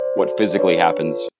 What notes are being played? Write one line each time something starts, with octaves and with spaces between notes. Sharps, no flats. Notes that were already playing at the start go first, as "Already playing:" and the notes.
Already playing: C5 D5
F#4 A4
D5
D4 B4 C#5
F4 A4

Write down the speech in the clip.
what physically happens